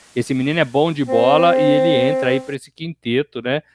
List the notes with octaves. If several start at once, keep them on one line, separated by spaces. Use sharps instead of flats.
C4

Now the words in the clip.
Esse menino é bom de bola e ele entra aí para esse quinteto, né?